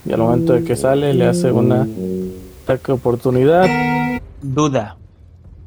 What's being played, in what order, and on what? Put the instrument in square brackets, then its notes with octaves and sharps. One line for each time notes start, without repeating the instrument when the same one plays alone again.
[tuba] E3
C#2
F3
A2
F#2
[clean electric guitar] D#3 A4 F#5 [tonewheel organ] B3 [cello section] A#4 [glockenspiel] A#5 B6 E7